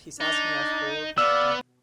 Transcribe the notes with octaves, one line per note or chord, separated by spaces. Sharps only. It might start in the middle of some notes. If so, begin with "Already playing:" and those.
D4 D#4
B3 D5 F5 E6